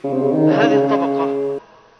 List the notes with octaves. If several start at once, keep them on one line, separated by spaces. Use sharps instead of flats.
C#3
C3
C#3
D#3
C#3
C#3